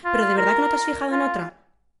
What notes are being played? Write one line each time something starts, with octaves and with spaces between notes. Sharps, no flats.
F4
A#4
F4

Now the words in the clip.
¿Pero de verdad que no te has fijado en otra?